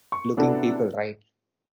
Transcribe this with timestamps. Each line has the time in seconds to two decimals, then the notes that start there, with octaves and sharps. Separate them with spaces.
0.12 C#6
0.37 C3 B3 D4 E4 F#4 A4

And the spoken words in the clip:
looking people, right?